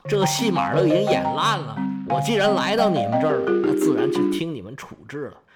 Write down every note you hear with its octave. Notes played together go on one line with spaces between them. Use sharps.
D3
G5 A#5
G3 C4
F5 G#5
D3 A#4 D5
C5 D#5
G3 C4 D#5 G5
G5 A#5
D3
G3 C4
D3 F5 G#5
G3 C4 D#5 G5
G3 D#5 G5
D5 F5
C4 D#5 G5
G4 A#4
G3 F4 G#4
D#4 G4
C4 D#4 G4
F4 G#4
G3 D4 F4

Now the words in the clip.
这个戏码都已经演烂了。我既然来到你们这儿了，那自然就听你们处置了。